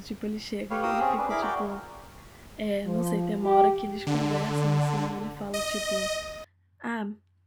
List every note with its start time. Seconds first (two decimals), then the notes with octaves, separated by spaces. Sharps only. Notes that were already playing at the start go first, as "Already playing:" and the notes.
0.70 G4 B4 C#5 F5
0.83 G4 A#4 F5 D#6 E6
1.00 C4 C#4 G#4
1.18 D4 B4
1.30 E4 G#4 A#4 B5 D6
1.42 F#4 A#4 D5 G5
2.85 F3
3.43 G4
4.07 D3
5.54 D#5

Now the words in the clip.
Tipo, ele chega e ele fica, tipo. É, não sei, tem uma hora que eles conversam assim, e ele fala, tipo. Ah,